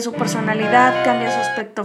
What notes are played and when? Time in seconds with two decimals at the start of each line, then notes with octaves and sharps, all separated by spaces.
0.13 D3 E3 G3 D4
0.62 C3 F4 D#5 G#5
0.95 F#5
1.26 C5 G#5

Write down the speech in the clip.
su personalidad, cambia su aspecto